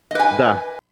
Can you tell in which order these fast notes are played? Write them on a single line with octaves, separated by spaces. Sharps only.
D#5 B4 G#5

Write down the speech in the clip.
да,